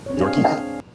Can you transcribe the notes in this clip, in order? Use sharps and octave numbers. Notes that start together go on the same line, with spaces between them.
C4 D4 G#4 C#5 F5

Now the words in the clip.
Yorkie?